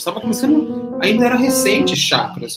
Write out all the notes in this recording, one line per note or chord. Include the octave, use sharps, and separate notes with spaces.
B3
A#3
B3
C4
B3
C4
F#3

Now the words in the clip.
Estava começando, ainda era recente chakras.